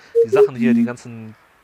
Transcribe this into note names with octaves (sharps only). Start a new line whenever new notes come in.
A#4
G4
G#4
A#3